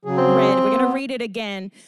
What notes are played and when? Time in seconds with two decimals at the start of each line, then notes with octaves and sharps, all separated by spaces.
0.05 C#3 F#3 G#4
0.17 C4
0.77 B3